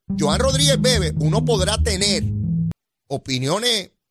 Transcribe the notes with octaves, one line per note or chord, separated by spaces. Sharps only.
G3
D2
D#3
G#3
D#2
D#3
B3
D#2
D#2
G#3
G#2
E3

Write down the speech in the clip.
Joan Rodríguez Bebe, uno podrá tener opiniones